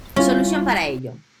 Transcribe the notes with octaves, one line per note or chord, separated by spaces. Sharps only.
G3 C#4 E4 F4